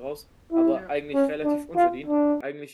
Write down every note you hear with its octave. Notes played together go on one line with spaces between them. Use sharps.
E4
C#4
D4
F4
D4